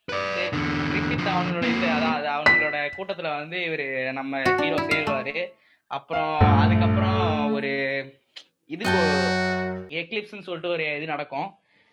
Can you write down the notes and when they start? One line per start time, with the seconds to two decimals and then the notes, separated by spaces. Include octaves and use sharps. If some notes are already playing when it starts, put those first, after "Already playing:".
0.09 B4 D5
0.53 E2 D3
1.18 D3 F3
1.62 A#3 C4
2.46 B6
4.46 F#4
4.58 D4
4.78 E4
4.91 F5
5.07 A3
6.13 F5
6.41 A#1 G2 A3
8.84 F#2 F#3 F#4 D#5 G5 A5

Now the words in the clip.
சரி கிரிஃபித் அவனுங்களோட இதுல அதாவது அவனுங்களோட கூட்டத்துல வந்து இவரு நம்ம ஹீரோ சேருவாரு. அப்புறம் அதுக்கப்புறம் ஒரு இதுக்கு எக்லிப்ஸ்னு சொல்லிட்டு ஒரு இது நடக்கும்.